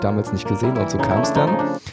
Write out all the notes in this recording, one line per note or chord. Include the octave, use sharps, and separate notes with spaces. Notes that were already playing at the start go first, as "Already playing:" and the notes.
Already playing: F#3 F4
A#2
D4
A#3
G3 E4
E4
E3
C#3 D#4
E4
A3
D4
F3 D#4
D#4
C#3
D4